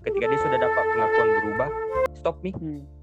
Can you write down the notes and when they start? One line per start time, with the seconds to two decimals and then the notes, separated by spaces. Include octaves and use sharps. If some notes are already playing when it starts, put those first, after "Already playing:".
0.06 A4
0.14 G4
0.22 A4
1.88 C5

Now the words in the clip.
Ketika dia sudah dapat pengakuan berubah stop nih Hmm.